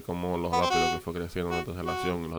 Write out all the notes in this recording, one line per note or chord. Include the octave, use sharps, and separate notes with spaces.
B3
C4
F#4
F#4
F#4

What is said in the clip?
como lo rápido que fue creciendo nuestra relación y lo